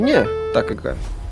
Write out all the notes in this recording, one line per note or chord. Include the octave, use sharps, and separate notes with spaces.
C#5
B4
A4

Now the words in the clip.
Не, так игра.